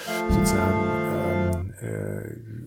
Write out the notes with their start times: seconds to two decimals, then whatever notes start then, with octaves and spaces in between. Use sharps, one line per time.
0.07 F3 A3 F5
0.29 D#3 G3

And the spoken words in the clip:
sozusagen ähm, äh,